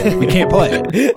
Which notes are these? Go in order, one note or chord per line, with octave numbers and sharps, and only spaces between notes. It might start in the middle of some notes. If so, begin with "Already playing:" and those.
Already playing: F#2 D5
F#3
C#3 A5
B3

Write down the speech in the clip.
We can't play it.